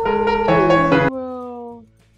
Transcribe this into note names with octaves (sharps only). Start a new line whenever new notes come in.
G#3 A#4
A#4
E3 C#5
C#5
C#3 B4